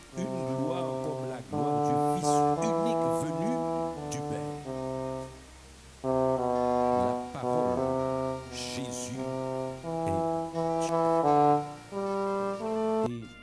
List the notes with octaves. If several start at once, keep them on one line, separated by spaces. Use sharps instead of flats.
C3
D3
D3
E3
E3
D3
C3
C3
B2
B2
C3
B2
C3
E3
E3
E3
D3
G3
A3